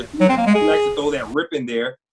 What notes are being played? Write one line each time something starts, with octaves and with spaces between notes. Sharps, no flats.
F#3
C4
A#3
G#3
G#4